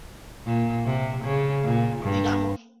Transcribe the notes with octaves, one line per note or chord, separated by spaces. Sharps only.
A#2
C3
C#3
A#2
G2